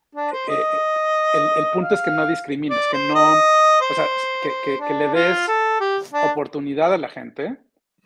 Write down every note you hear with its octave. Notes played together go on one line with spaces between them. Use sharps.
D4
C5
D#5
F5
D5
C5
D#5
C5
C5
D4
F4
A4
G4
D4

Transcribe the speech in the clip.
eh, eh, el, punto es que no discrimines, que no, o sea, que, le des oportunidad a la gente